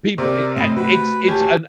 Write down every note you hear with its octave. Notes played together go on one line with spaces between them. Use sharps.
C3 A#4 D5
A3 C4 C#4 C5 D#5 B5
F#4 B4
C#4 G4 G#5 A5